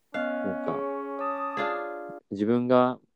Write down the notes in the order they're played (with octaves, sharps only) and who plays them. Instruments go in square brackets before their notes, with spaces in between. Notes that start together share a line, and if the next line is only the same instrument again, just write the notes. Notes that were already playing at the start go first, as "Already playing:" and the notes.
[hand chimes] B3 D#5 F#6 [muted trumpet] C#4 [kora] F5
[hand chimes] G#4 C#5 C#6
[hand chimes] C#5 [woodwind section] A5 D6 D#6
[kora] D4 F4 G#4